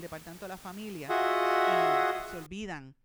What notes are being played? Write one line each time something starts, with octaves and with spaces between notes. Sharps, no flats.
F4 F#4 G#4 D#5 E5 F#5